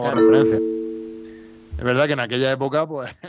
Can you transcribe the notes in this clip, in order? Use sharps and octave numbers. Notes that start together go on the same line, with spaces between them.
A#3 E4 A4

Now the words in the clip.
Claro. O referencias. Es verdad que en aquella época, pues,